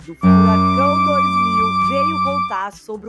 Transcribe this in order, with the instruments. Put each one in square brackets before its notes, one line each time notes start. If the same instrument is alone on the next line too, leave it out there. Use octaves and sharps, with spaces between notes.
[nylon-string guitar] F#2 [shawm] D6